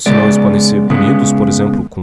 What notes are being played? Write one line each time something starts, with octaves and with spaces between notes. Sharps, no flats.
C#3 G#3 B3 D5
C#3 G#3 B3